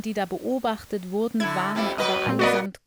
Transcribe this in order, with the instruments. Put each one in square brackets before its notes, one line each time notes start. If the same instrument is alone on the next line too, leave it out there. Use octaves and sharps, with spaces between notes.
[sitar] D3 E4 [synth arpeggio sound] G#6
[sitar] F2 G3 E4
F#3 B4 D#5
[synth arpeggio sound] A#2 C4
[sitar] A#3 B3 [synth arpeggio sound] F#4 D5 D#5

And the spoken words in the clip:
die da beobachtet wurden, waren aber allesamt